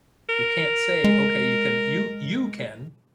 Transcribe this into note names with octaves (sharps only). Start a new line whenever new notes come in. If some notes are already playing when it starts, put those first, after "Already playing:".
A#4
G#3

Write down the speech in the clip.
You can't say, okay, you can, you, you can